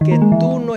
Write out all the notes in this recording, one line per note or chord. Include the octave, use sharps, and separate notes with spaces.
D#3
A#3
G#3
E3